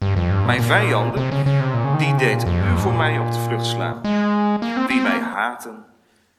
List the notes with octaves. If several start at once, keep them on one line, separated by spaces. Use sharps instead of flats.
G2
F2
G2
A#2
A#2
C3
C#3
C#3
C3
A#2
C#3
D#3
C#3
C3
A#2
F2
G2
F2
G#2
A#2
G#3
A#3
C4
C4
A#3